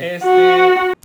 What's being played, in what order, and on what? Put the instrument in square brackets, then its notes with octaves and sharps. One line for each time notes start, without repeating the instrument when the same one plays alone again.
[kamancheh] F#4